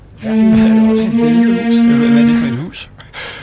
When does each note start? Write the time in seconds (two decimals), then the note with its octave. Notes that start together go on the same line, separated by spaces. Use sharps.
0.21 A3
1.08 A#3